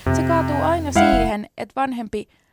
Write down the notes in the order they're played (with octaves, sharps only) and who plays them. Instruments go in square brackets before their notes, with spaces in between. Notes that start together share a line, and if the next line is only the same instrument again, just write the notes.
[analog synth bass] F2 [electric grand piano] C3
[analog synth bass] G#3 [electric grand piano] E4 F5 F#5
[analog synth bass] F#1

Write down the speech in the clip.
Se kaatuu aina siihen, että vanhempi